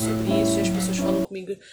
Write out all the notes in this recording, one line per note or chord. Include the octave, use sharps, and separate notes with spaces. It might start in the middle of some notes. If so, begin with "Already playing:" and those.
Already playing: A2
G3 C#4 E4
F#3
C#4 E4